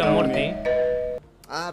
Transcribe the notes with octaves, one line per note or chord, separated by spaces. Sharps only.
G#3 D#4 D#5 F#5
C#5 E5
B4 D#5